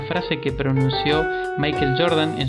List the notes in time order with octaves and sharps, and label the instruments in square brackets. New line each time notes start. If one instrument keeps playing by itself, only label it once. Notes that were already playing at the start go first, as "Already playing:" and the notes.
Already playing: [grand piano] A4
A#4
A4
G4
F#4
F#4